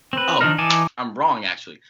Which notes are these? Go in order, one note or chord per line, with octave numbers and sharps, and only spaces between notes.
C4 B4
D#3 F3 D4 D#4 A#4
E3 D#4 G#5 A5 D6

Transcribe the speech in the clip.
Oh, I'm wrong actually.